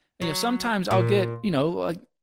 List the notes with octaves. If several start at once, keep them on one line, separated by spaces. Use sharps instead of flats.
F#3
A#2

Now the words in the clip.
you know, sometimes I'll get, you know, like